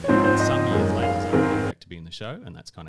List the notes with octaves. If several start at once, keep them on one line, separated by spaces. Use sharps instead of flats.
C#5
G#2 F3 C4 D#4 C5
C5
D#5
F#2 D#3 G#3
F5
G#2 D#3 G#3 C4